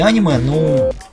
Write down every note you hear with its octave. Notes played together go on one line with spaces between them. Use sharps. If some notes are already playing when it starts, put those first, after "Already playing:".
Already playing: E3 A#3 E4
C3 F3 A#3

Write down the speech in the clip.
аниме, ну,